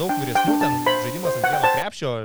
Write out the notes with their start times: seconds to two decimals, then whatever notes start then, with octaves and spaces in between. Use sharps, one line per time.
0.09 D4 G5
0.35 G5
0.48 D4
0.61 A5
0.86 C5 B5
1.25 C5
1.44 F#5
1.53 G5
1.63 C5 A5